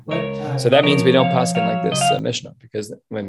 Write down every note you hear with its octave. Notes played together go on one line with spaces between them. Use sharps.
C#2 A#4 C#5
C3
D#5
F3 A#4 C#5
F3 C#5 F5
F#3 C#5 F5
C#3 D#5
F5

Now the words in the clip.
But uh, so that means we don't paskin like this uh, Mishnah because I mean,